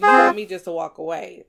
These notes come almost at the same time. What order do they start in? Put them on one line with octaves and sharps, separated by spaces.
G#4 C5 C4 F4